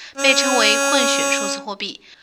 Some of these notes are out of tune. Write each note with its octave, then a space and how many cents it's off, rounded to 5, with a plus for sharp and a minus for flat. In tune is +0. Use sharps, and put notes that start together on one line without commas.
C#4 +5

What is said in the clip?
被称为混血数字货币。